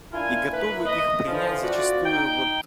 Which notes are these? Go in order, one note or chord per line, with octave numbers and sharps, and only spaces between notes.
D4 E4 F4 A#4 G#5
A#3 E4 B4
D#5
D3 E3 F3
C4 F4 F#4 D5
D#4 G5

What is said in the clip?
и готовы их принять зачастую вот